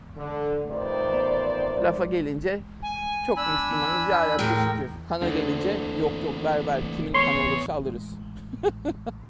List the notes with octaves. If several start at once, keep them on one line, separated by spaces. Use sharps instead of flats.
D3
F2 C3 D#3 B4 C5 D5
G#5
D4 G#5 B5 E6
A2 G#3 A#4 G5
D2 D3 E3 C4
B3 G#4 C#5 C6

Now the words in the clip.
Lafa gelince çok Müslümanız ya Rabbi şükür. Kana gelince yok yok ver ver kimin kanı olursa alırız.